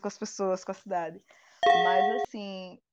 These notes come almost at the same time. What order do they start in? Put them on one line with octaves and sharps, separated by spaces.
F5 G#4 F#5